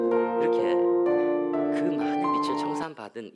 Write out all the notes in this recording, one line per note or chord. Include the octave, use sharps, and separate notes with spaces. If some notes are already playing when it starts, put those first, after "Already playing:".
Already playing: A#2 C5
F3 A#4
F3 C5
D3 D5
D3 E5
D3 G5
C6
A3 A#5